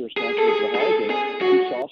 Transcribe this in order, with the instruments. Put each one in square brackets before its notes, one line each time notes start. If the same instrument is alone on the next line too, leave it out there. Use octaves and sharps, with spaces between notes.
[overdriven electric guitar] G#4
A4
G#4
G#4
A4
G#4
F#4